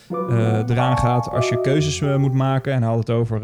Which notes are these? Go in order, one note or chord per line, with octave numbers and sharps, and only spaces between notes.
F#3 F4 B4 D6
B3 F#5
D5 F5 G#5 A5 C#6
F#4 D#5 E5 D6
F2
G4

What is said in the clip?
eraan gaat als je keuzes moet maken. En hij had het over...